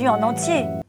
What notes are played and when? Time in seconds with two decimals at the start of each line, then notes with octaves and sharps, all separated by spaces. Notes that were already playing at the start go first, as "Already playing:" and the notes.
Already playing: A2
0.08 G3 F#5
0.31 E3
0.42 E5
0.53 F#2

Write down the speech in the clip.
lu en entier.